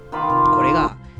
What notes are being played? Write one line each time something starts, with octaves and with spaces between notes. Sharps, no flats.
D#3 F4 B5 D6